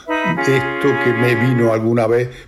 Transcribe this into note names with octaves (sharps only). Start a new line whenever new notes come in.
D#4 B4 E5 B5
C#4 F4 G#4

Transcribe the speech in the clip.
de esto que me vino alguna vez,